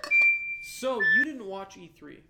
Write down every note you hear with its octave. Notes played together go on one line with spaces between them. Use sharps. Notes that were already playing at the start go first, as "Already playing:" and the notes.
D7
A6